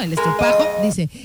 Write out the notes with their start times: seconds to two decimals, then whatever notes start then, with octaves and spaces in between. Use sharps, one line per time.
0.17 G#3 A#4
0.39 D#5
0.49 F2
0.59 D#5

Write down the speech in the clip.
El estropajo. Dice,